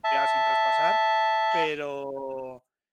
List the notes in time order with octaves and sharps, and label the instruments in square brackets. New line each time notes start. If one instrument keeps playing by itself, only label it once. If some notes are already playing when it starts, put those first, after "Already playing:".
[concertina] E5 A5